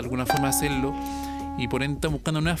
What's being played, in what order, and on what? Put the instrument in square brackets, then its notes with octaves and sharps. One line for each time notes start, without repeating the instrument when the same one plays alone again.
[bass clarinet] C#4 [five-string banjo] G5